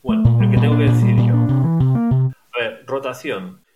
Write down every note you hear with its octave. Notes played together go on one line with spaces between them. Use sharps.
A3
A#2
G3
A#2
D4
A#2
G3
A#2
D4
C3
E3
C3
A#3
C3